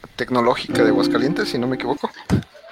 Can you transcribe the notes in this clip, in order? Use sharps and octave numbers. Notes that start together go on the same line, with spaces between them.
D3 F3 C4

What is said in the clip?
Tecnológica de Aguascalientes, si no me equivoco.